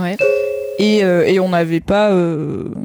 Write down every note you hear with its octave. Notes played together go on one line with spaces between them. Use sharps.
G#4 C5 C#5 E7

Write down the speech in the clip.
Ouais. Et euh, et on n'avait pas euh,